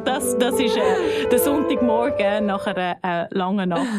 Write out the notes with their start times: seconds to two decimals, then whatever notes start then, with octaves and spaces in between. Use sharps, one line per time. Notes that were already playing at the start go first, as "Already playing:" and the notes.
Already playing: G3 A3
0.21 B3
0.52 A4
0.83 A4
1.04 A4
1.25 B4
1.46 C5
1.77 D5
2.08 D5
2.39 C5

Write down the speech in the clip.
Das, das ist äh, der Sonntagmorgen nach einer äh, langen Nacht.